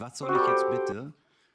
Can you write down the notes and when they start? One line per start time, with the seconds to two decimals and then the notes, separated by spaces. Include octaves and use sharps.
0.22 C4
0.29 F#4
0.35 G3
0.41 A4
0.47 G4